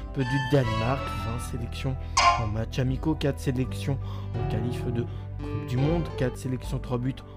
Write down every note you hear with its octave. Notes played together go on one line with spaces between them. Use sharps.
A5 G6
C#5 E5 B5
D4 A#5 E6
D5 F5 F#5 G#5 A#5 C6
C#3 E3 F#4
D3
D#2 F4 G4 A#4 C5 G5
G#4 A4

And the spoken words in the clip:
du Danemark, 20 sélections en match amicaux, 4 sélections en qualif de Coupe du Monde, 4 sélections 3 buts